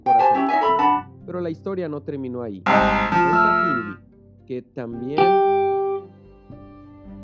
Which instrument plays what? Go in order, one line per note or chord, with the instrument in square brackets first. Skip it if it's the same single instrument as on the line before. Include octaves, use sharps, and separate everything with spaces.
[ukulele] G5
G4 C5 G#5 A5
C#4 E4 G4
D#4 C#5 E5 G#5
A4 E5 B5
D4 F#5 A5 B5
[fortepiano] C2 G#2 [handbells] A5 A#5 D#6
[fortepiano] F3 [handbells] A5
[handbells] A3 E6 F6
[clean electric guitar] G4